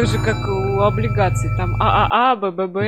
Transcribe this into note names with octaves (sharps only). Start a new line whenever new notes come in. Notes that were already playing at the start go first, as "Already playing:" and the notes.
G1 G#2 B2 E6 D7